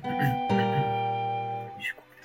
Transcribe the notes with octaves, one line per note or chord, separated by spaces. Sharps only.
B3 G5
A#2 G3 A#4